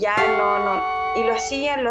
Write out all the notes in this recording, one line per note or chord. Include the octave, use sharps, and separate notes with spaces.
G4 A4 F5 F#5 C#6